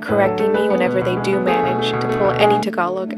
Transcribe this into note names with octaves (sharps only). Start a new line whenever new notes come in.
A2 B4
F#3 A4
A3 A4
G#3 B4
B3
B2
B2
G#3
B3
A3 G#4
B2
A3
B2
A3
B2
G#3 G#4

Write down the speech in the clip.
correcting me whenever they do manage to pull any Tagalog